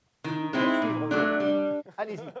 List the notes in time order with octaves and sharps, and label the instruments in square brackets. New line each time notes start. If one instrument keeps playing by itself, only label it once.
[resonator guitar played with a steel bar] D#3 [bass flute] E4
[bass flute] D#4
D4
D#4
[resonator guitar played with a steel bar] G#3 C4 E4
A#2
F#3 A3 D4
[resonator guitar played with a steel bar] G3 [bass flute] D4